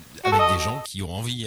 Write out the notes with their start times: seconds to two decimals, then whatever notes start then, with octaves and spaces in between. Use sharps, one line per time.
0.24 F#4
0.32 A4
0.39 D#5